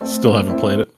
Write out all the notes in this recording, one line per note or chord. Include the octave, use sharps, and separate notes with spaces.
A3 C4
A#3 D4
C4 E4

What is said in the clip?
Still haven't played it.